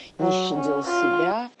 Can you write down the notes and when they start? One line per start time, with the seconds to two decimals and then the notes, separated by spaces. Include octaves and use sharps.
0.20 F#3
0.54 C#4
0.89 F4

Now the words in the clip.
не щадил себя.